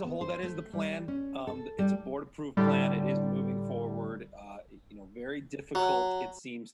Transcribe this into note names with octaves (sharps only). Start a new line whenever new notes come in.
B3
C5
A3
G3
C#4
A4
G3
A2 D3 G3
F#3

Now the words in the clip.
a whole, that is the plan. Um, it's a board approved plan. It is moving forward. Uh, you know, very difficult it seems